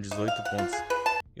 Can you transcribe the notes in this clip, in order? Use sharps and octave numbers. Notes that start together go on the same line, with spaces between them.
D#4
F5
F#5
F4
G#4
B4
A5